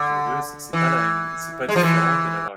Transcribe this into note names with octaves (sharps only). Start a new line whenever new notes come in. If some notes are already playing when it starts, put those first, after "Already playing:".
Already playing: D3
E3
G#3
F3
E3